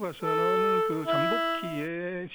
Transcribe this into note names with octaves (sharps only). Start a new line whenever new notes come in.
A4
E4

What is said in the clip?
봐서는 그 잠복기에